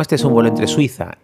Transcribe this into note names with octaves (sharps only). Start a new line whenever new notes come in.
A#2 D#3 A#3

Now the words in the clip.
este es un vuelo entre Suiza